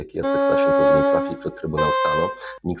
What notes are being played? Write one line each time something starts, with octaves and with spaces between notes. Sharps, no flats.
C#4
C5